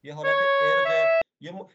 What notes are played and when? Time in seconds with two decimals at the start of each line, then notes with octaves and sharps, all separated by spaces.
0.24 C#5
0.85 E5